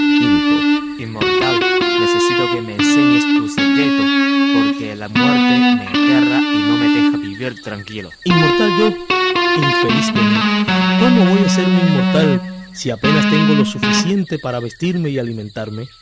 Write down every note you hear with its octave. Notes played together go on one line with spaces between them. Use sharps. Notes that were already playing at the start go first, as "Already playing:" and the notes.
Already playing: D4
F#4
F4
F#4
F4
D4
C#4
B3
D4
F4
F#4
F4
F4
A3
G#3
A3
G#3
F#3
G#3
G#3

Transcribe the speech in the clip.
y dijo, Inmortal, necesito que me enseñes tu secreto, porque la muerte me aterra y no me deja vivir tranquilo. Inmortal yo, infeliz de mí, ¿cómo voy a ser un inmortal si apenas tengo lo suficiente para vestirme y alimentarme?